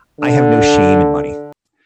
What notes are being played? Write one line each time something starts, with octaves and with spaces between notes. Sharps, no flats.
D3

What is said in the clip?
I have no shame in money.